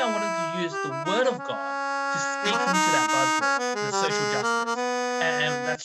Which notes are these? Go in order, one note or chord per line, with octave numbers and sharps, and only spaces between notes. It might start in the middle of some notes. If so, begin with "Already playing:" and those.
Already playing: E4
G4
E4
D#4
B3
C#4
G#3
A#3
B3
C#4
D#4
D#4
C#4
B3
G#3
G3
G#3
A#3
A#3
B3